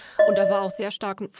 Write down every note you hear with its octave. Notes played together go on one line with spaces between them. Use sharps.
D5 D#5